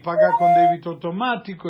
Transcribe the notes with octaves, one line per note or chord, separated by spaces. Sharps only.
D#5
A#5
F5